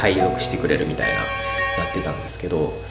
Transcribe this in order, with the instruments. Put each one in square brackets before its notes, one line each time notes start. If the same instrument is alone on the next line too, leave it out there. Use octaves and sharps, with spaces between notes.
[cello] B2 [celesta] E5 F#5
[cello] C#5 G5 [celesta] A#6
[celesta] A#6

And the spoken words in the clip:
配属してくれるみたいななってたんですけど